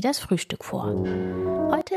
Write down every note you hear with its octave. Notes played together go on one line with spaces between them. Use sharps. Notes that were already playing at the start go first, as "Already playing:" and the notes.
G#2
F#2
F#4
E4
D#4